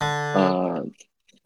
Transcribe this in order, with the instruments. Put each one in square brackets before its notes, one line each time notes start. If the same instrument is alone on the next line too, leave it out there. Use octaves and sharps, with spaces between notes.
[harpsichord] D3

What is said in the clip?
呃？